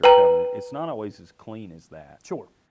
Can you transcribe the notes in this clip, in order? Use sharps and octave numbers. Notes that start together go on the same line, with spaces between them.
B4 G5 A#5